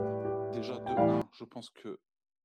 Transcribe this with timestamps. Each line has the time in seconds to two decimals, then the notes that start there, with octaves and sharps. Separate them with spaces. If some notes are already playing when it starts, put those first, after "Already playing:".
Already playing: A2 G3 G4 B4
0.25 G4
0.86 G5
0.97 A2 E3 G3 D5 F5